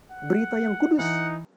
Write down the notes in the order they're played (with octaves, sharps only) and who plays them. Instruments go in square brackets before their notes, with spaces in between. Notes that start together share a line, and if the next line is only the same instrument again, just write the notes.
[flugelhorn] F#5
[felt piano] E3 [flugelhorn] D#4 [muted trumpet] F#5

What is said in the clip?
berita yang kudus